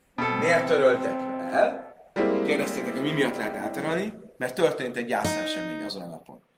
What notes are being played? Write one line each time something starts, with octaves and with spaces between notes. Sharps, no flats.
B2 C4 A4
G3 G#3 A#3 C4 E4
D#4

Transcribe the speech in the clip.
Miért töröltek el? Kérdeztétek, hogy mi miatt lehet eltörölni? Mert történt egy gyászesemény azon a napon.